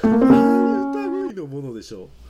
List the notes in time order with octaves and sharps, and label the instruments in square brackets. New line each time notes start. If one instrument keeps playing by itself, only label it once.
[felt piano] A3
A#3
C4
[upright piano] A#3 [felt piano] C#4